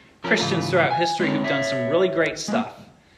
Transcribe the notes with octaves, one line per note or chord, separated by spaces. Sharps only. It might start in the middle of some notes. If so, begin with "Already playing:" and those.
F3 C#4 A#4
G#2 C#3 E3 F4
G#5
G#3 C4 C#4 C#5
C#5 E5
G#3 A#3